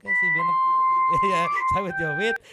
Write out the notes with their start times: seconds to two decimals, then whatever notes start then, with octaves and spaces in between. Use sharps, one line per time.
0.08 B5
0.38 C6
1.29 C6
1.44 D6
1.56 B5
1.60 C6
1.90 G5